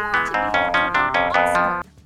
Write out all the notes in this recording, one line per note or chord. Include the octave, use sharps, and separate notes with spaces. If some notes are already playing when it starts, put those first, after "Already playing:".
Already playing: G#3
E3 B3
G#2 C4
F2 C#4
F3 C#4
C3 D4
F2 C#4
F2 B3
F3